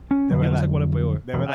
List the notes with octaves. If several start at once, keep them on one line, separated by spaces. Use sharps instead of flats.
C#4
F2 D3 F#3
E1